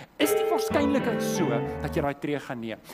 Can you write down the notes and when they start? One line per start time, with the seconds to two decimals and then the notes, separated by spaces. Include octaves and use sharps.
0.23 G#4 A4 D#5 G5
0.70 F#2 A3 A4 B4
0.98 D#3 G3 A3 C4
1.36 C#3 B3 A4
1.65 D#2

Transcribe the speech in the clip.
is die waarskynlikheid so dat jy daai tree gaan neem.